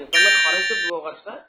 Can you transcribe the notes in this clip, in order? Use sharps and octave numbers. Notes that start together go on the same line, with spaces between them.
G6 A6 A#6 D7 F7 G7